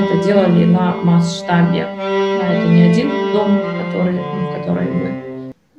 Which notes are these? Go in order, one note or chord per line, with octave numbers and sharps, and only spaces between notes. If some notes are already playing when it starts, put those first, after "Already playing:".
Already playing: G3
A3
G3
G3
G3
A3
G3
F3
D3
C3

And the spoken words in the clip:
это делали на масштабе, да, это не один дом, который, ну, в который мы